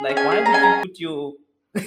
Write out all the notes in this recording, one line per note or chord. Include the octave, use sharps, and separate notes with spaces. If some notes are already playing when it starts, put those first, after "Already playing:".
Already playing: G#4
C#4
G#5
G#4
A#5
C#4 G#5
A#5